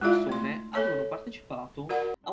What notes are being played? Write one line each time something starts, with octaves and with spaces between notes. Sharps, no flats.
G#3 E4 F4 D5 E5 F5
A3 C6
A4 C#5 G#5
F#4 A#4 D5 F#5